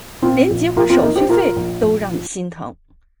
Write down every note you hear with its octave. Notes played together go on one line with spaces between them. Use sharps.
A#2 C4 F4
A#1
A#1 F4 A#4
C4 F4
F3 A#3 D#4
G4 C5
A#2 F4 A#4
A#1
A#1
F3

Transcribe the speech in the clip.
连结婚手续费都让你心疼。